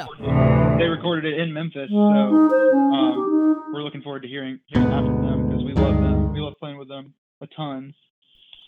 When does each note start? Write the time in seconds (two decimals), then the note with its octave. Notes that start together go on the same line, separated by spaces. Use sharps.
0.21 D2 A2 C3 E3
1.88 G#3
2.29 D#4
2.50 C5
2.71 C#4
2.98 D#4
3.15 G4
3.29 D#4
4.75 D2 G#2 B2 B3
5.76 D2 G2 D#3 G#3